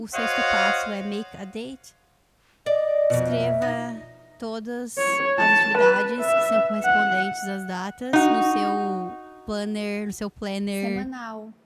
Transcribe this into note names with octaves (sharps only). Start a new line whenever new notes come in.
F#4 C5 C#5 D#5 F5 F#5
D5 D#5
F2 B2
E5
D#4
C#5
A5
B4
E5
F#5
D#4 F#4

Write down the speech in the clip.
Uh, o sexto passo é make a date. Escreva todas as atividades que são correspondentes às datas no seu planner, no seu planner semanal.